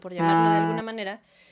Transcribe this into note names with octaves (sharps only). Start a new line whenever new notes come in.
E3